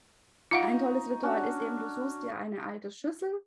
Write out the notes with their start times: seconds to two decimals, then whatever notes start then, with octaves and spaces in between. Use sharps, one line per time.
0.51 D#4 F4 F5 F#5 A#5 C#6
1.23 C#4 D4 F#4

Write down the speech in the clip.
ein tolles Ritual ist eben, du suchst dir eine alte Schüssel